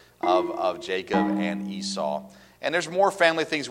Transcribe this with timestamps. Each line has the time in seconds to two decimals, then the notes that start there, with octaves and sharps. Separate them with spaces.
0.23 E4 F4
1.14 G3 D#4 A4 F5 G#5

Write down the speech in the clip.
of, of Jacob and Esau. And there's more family things.